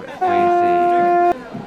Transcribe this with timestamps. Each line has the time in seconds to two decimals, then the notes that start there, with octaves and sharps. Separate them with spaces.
0.21 F#4
0.28 F4